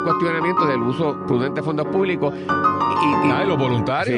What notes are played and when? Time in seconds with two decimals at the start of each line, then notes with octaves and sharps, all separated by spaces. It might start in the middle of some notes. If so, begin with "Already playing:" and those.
Already playing: F#2 D3 F#3 D6 F#6
0.10 C6 D#6
0.41 A#5 D6
0.57 F#2 D3 F#3 C6 D#6
1.21 F#2 D3 F#3
1.85 F#2 D3 F#3
2.49 G1 F#2 D3 D6 F#6
2.64 C6 D#6
2.80 A#5 D6
2.96 A5 C6
3.12 G1 F#2 D3 A5 C6
3.76 D3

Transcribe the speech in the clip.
cuestionamiento del uso prudente de fondos públicos. Y, y- Ah, y los voluntarios.